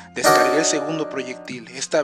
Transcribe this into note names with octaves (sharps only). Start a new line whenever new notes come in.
D4 D#4 F#4 A#4 C#5 D5